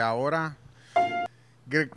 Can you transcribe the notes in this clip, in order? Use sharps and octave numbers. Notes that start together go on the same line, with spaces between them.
F5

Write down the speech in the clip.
ahora Greg,